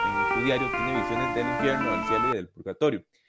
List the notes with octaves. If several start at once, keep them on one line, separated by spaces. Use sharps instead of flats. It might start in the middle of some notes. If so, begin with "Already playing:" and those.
Already playing: A#4
G4
G4
G4
F4
D4
F4
D4
A3
E4
A4